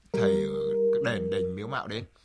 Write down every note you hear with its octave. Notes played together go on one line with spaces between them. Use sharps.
G3 A#4